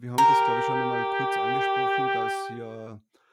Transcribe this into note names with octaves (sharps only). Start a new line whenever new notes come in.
G4 A#4